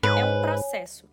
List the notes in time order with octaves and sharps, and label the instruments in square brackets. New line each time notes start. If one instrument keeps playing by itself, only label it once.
[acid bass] G#2 [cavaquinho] B4 [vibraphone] C#5 G#5